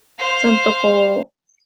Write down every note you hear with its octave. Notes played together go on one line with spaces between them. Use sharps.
C5 F5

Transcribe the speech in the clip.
ちゃんとこ